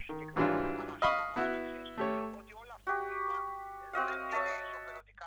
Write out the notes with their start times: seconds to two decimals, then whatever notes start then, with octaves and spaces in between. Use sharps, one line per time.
0.09 D#3
0.36 G#2 E3 F#3 G3 D4 F4
1.02 D#5 F5 B5 C#6 D#6
1.36 B3 E4 F#4
1.98 A3 G4 C#5
2.87 F#4 G4
3.93 C4 F#4 D#5 F5
4.32 C#5 D#5 E5 A5